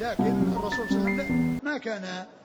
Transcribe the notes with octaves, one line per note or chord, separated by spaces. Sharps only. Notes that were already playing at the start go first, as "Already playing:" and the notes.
C2
F#2
A#5
A6
G3
C7
E2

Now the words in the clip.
لكن الرسول صلى الله عليه وسلم ما كان